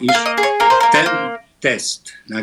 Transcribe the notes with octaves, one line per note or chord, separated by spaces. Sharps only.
F5
A#3
D#5
G#4
C#5
A#3 A#4
C5
A#4
A#3
C5
A#3